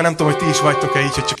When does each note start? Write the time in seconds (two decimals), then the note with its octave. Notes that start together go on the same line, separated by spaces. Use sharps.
0.20 F#4 G4 C5
1.13 A4 D#5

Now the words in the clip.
nem tudom, hogy ti is vagytok-e így, hogy csak